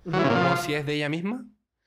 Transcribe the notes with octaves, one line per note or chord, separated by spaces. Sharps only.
F#3
E3
C#3
A#2
F3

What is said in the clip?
O si es de ella misma.